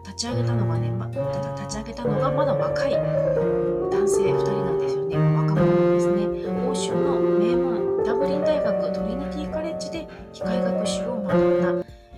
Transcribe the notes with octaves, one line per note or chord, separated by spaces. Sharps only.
A#2 C5
C#3 C#5
D3 B4
C5
D5
C#5
D3 D5
D5
D5
C#5
D#3 D#5
D5
C#5
C5
F3 A#4
F#4
G4
A4
C#3 A#4
G4
D#3
F3
F#3 A4
A4
A4
G4
F3
G#4
F#4
F4
G4
G4
A4
A4
F#3 C#5
D5
D#5
D5
F#3 D5
D#5
F#3 D5
C5
C#5
D#5
D5
C5
F3 C#5
C#5
C5
C#5